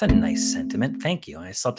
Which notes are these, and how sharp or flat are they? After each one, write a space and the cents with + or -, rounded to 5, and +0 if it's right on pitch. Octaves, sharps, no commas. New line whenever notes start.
A3 +0 C4 +0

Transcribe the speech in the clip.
a nice sentiment. Thank you. I slept